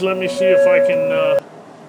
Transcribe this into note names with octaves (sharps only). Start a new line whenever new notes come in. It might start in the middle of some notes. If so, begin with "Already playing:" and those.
Already playing: F#3
B2
B3 C#5
B3
B3
B3
F#2
C#3
D#5
B2 C#5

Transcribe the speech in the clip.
Let me see if I can uh,